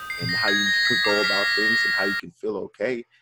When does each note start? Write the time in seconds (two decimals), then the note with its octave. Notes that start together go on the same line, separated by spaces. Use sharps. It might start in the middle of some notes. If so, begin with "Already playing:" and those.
Already playing: D#6 G6
0.10 C7
0.29 A#6
0.48 G#6
0.66 A#6
0.85 B6
1.04 D6 F6 C7
1.18 A#6
1.24 B6
1.42 A#6
1.62 A#6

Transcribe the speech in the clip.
and how you could go about things and how you can feel okay